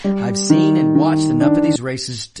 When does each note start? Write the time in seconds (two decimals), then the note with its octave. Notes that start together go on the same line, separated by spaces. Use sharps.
0.04 G3
0.50 D#3
0.95 D#3
1.41 D4